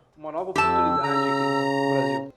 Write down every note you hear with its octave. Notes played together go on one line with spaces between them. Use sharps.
F2 G4 A5 E6
C#3 A#5